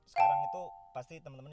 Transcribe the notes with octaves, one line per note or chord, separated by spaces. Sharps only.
F5 G5 A5